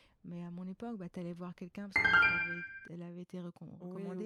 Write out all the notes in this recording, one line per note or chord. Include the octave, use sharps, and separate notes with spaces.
C7
G6
F6
D7